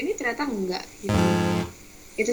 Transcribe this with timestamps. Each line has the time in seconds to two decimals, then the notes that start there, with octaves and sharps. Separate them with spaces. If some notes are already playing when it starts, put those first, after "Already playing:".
1.09 G#2
1.14 F2
1.18 F3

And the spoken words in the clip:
ini ternyata enggak gitu. Itu